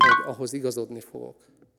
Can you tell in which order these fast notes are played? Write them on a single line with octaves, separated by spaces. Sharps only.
C6 G6 B6 F#6 C#6